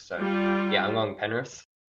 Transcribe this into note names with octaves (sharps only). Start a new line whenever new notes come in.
G3 F4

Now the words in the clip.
So yeah, I'm going Penrith.